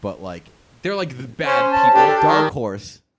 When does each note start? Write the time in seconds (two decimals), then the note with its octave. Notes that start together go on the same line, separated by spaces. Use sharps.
1.44 C#4 C5
1.72 A5
1.94 D4 G4 A4
2.28 D#3